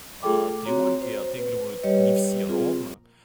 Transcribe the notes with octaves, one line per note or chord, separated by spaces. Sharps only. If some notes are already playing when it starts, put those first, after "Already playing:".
A3 F4 G#4 A4 G5 D6
C4 F#4 C#5 A#5
C5
B4
G3 G4 B4 C#5 D#5
C4 F4 G#4